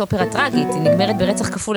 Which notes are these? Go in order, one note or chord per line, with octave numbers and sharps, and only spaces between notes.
A2 A4
F#4
F#3 B3 G4
B4
A2 D5
F#5
G5
F#3 B3
E5